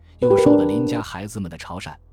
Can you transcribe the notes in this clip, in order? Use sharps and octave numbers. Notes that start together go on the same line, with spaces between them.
B4
G4
A#4
D4